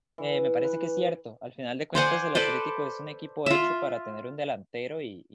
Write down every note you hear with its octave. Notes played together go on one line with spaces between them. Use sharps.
E3
B4
C5 D5 F#5 G#5
A4 B4 C5 D5
F4 E5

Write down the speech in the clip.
eh, me parece que es cierto. Al final de cuentas, el Atlético es un equipo hecho para tener un delantero y,